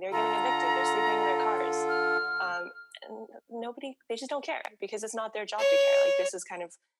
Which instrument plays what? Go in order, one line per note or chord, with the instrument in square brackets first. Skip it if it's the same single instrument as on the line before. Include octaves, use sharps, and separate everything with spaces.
[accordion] D3 F4 A4 [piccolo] A#5
[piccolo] F6
[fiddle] C#5